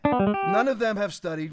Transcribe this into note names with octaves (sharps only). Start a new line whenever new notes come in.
D4
B3
G3
G#3
G4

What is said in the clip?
None of them have studied.